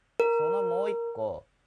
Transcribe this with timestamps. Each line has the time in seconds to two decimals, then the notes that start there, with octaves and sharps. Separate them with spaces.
0.20 A#4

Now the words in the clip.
そのもう一個